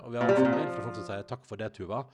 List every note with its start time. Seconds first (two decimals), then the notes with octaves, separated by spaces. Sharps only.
0.21 A#2
0.29 G3
0.37 C3
0.45 A#2
0.53 F3